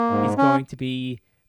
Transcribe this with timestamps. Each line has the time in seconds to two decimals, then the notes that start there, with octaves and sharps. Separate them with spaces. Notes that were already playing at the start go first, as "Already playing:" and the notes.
Already playing: A#3
0.10 G#2
0.38 C#4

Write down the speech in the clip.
is going to be